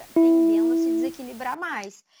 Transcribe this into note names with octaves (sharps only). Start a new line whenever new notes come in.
E4